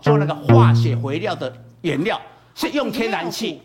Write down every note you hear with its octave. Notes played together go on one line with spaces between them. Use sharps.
D3
A#2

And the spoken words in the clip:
做那个化学肥料的原料，是用天然气。